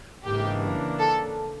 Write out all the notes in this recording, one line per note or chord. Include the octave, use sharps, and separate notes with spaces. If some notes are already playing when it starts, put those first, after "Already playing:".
C#3 E3 A#3 D4 G4
A4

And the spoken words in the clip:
Uh,